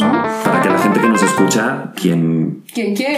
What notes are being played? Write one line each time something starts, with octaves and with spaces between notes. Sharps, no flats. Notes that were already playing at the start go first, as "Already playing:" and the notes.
A2 E3 G3 D4
A#3
A3
A#3
C4
D4
A#2 G3 E4
F4
A4
A#4
C5
C5
A#4
C5
C3 G3 A#4